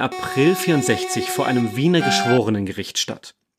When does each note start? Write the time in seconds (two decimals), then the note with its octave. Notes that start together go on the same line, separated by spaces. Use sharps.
0.12 F#4
2.00 G3 F5 G5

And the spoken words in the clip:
April 64 vor einem Wiener Geschworenengericht statt.